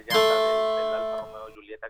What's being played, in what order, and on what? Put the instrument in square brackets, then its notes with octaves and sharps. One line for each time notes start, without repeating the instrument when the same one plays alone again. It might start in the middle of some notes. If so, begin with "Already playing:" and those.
[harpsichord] A3 C6